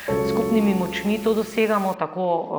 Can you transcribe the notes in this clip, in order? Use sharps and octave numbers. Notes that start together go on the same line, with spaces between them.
C#2 C#3 F#3 A4 C#5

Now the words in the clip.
s skupnimi močmi to dosegamo, tako